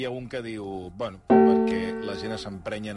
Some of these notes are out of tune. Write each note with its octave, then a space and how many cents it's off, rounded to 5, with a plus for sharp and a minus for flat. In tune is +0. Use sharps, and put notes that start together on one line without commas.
A3 +40 G4 -45